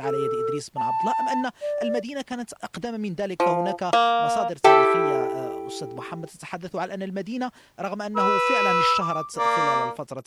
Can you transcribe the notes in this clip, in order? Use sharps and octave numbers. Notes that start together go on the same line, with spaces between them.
A4
A5
D5
F3
A#3
E4 G4 A4
B4 E6
D6
A#3 D5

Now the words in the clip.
على يد إدريس بن عبد الله أم أن المدينة كانت أقدم من ذلك؟ فهناك مصادر تاريخية آه، أستاذ محمد تتحدث على أن المدينة رغم أنه فعلا اشتهرت خلال الفترة